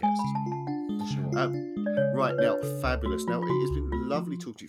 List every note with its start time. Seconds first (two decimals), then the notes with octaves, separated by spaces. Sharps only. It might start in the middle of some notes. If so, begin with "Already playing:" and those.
0.03 G#3 G#5
0.19 B5
0.24 C#3
0.35 A5
0.46 F4
0.52 A5
0.67 D4 F#5
0.89 G#3
1.01 A5
1.11 C#3
1.32 F4
1.54 D4
1.77 G#3
1.86 D5
1.97 C#3 C#5
2.19 F4
2.30 B4
2.38 C#5
2.41 D4 B4
2.63 C#3 A4
2.84 C#2
3.05 A3 F#4
3.28 F3 F4
3.42 F4
3.49 C#3 F#4
3.71 C#2
3.92 A3 F4
4.14 F3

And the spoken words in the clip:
guess. For sure. Um, right now, fabulous. Now it's been lovely talking to you.